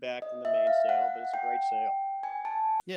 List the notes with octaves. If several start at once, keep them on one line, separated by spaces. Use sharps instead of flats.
D#5
E5
F5
F#5
G5
G#5
A5